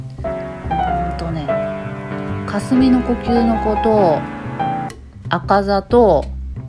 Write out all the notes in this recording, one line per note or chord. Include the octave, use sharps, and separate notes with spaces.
E2 C#3 F#3 E5
G5
F#5
E2 C#3 F#3 F5
G2 D3 G3 E5
G2 D3 G3
G3 B3 E4 G#4 C5
F#5
G3 B3 E4 G#4 C5 G5
G#5
G#5
E2 C#3 E3 A3 D4 G#5
E2 C#3 E3 A3 D4 G5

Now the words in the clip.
うんとね霞の呼吸の子と赤座と